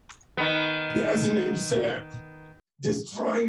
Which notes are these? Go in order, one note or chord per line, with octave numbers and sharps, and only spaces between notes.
D#3 B3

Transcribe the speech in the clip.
piercing himself, destroying